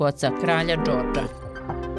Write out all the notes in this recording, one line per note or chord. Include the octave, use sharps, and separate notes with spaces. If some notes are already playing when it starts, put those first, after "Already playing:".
B3 D4 G4
G#3 B3 D4 G4 A#4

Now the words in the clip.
oca, kralja Đorđa.